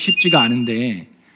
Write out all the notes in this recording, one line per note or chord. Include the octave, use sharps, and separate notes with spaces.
F7
D#7
F7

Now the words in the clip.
쉽지가 않은데